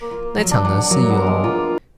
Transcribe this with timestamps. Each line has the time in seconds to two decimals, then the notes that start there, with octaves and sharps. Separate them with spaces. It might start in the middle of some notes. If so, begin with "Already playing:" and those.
Already playing: A#3
0.11 F4
0.37 F#3
0.51 D4
0.65 F#3 D4
0.77 D4
0.91 F#3 A#3
1.04 A#3 B3
1.17 A#4
1.27 G#3
1.44 A#3 F4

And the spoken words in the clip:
那场呢是由